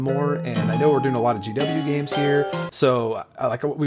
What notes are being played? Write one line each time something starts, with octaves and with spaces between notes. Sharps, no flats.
E3 A#4 C5
B2 E3 F3 A3 D4
G#5
C#4 G#4 D#5 F#5
G4 C5 D5 F5 G5 F6
E3 F4 C5 A#5 C6